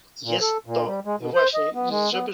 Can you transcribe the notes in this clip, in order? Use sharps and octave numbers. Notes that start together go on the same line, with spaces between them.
A#2
A4
A#2
G3
G#3
B2
C5
D#5
B3
G#3
B3